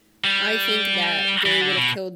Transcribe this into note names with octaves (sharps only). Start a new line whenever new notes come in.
G3
E3
D3
B2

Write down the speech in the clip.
I think that Gary would have killed